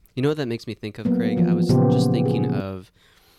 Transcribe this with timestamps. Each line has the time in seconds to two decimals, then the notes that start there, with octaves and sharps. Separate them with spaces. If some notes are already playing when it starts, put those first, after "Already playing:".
1.05 F#3 A#3 B3
1.36 E3 F3
1.69 A#2 C#3 A#3 B3 G4 C5
2.25 G#4